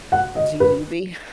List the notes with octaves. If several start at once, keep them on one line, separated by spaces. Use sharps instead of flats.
F#5
D#5
B4